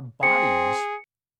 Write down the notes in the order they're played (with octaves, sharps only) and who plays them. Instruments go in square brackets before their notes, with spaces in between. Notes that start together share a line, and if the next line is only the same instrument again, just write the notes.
[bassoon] C4 [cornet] G#4 [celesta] C#7